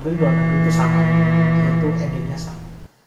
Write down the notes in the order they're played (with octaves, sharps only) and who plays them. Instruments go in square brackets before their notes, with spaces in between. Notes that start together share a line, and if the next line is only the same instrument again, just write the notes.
[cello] A#2 E3